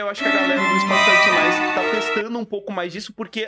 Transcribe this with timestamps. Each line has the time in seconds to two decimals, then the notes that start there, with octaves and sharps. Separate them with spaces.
0.18 C#4 D4 E5
0.54 G3 C6 A6
0.88 D#5 E5 G5 B5 D6 D#6
1.31 D#4 F#4 A5
1.77 A#4 E5